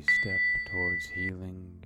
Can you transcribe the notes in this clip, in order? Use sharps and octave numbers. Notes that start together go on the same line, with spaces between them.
B6